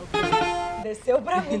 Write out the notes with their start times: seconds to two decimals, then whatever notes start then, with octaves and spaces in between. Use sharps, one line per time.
0.14 G#4
0.23 F4
0.32 A4
0.41 F4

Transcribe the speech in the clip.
O quê? Desceu pra mim.